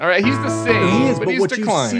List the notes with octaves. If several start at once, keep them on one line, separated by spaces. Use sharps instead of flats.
A2
E4
A2
E3